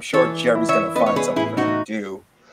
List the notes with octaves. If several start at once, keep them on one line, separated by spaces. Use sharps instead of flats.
E3 A4 C#5
E4
C#5 E5
B3 B4 D#5
C#5
G#4 B4
A2 E4 G#4
D#4 F#4